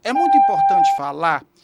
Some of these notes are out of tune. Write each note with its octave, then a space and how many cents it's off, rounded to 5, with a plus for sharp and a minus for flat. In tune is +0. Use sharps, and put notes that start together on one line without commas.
G5 +15